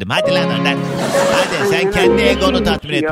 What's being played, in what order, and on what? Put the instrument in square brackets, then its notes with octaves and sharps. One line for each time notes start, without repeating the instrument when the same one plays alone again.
[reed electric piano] D#5
[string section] C#3 F3 G#3 C#4 F4 [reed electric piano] C#5
[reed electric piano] C#5
[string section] C#2 C#3 G#3 C4 [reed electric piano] A#4